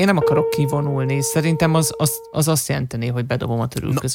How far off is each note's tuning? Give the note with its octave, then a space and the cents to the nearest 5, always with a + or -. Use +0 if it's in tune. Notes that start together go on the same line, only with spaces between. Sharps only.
A#4 -40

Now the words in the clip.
Én nem akarok kivonulni. Szerintem az, az, az azt jelenteni, hogy bedobom a törülközőt.